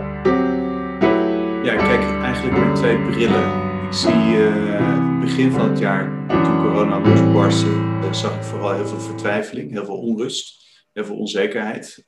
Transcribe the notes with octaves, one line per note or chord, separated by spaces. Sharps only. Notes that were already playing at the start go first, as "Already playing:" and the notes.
Already playing: D2 D3 G3 D4
F#3 C4 G4
F#3 A3 E4 G4 B4
D2 D3 G3 D4 A4
F#2 D3 G3
G2 F#3 B3
F#2 E3 B3 E4
C3 E3 B3
D3 G3 C4
F#2 E3 B3 D4 F#4
A2 E3 G3 C4